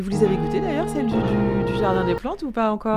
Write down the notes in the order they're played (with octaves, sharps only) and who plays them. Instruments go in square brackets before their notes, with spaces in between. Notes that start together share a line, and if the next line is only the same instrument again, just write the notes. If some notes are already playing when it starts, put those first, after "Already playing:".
[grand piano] D#2 D#3 A#3 [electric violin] G#4
[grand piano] C2 A#2 G#3 C4 D#4 [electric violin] A#4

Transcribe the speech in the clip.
Vous les avez goûtées d'ailleurs, celles du, jardin des plantes ou pas encore?